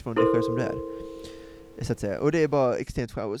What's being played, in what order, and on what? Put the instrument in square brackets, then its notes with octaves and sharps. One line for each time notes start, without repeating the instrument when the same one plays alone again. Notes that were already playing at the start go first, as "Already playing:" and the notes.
[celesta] E4 A4 A#4 C5 C6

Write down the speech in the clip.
ifrån dig själv som du är. Så att säga. Och det är bara extremt skönt.